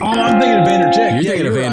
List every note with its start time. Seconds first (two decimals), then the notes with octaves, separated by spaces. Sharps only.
0.12 C4 C#4 F4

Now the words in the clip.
Oh, I'm thinking of Vanderjagt. You're yeah, thinking of you're right.